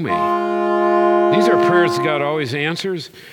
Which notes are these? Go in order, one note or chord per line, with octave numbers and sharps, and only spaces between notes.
G#3 F4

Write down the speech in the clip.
me. These are prayers that God always answers.